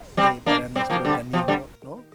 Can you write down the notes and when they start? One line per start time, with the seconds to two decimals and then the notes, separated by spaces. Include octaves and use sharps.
0.17 G3 C4
0.46 A#3 D4
0.75 G3 C4
0.90 F3 A#3
1.05 D3 G3
1.33 C3 F3
1.48 D3 G3